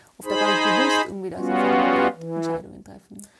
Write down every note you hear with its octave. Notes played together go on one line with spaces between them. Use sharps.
D#4 G#4 C5 B5
G3 B3 C#4 F4 F#4
E3